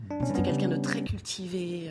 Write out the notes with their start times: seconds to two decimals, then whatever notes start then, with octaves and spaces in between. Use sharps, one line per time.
0.11 D4
0.20 B2 C#4
0.29 G2
0.35 F#2 B3
0.46 C#3 G3